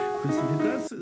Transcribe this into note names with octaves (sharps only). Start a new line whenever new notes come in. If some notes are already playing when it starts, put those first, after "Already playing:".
Already playing: F#4 G#4
F#4
D#4
E4
D#4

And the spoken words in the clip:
Фальсификация